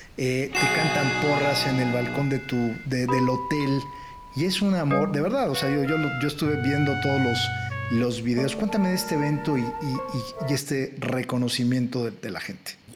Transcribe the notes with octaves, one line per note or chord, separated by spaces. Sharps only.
B1 F#4 G#4 F#6 C7 E7
G4 B4 B5
C6
G3 B4
F#4 B4 F5
F5 E6
G2 B2 F#5
C#5
A3 D5
A#4 A5
C5 C#6
A4 A#4 E5